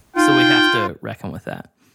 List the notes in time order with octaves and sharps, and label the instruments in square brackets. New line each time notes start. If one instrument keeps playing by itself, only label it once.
[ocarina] D#4 [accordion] F4 [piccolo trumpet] G5